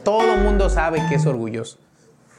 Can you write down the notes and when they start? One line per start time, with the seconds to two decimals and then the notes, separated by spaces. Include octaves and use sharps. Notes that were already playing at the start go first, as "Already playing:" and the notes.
0.19 F#4 C#6 D6
0.36 G1
0.97 E3 A5
1.12 D#3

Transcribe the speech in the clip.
Todo mundo sabe que es orgulloso.